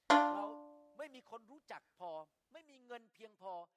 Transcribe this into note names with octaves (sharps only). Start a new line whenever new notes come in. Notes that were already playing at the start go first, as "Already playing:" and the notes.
D4 F4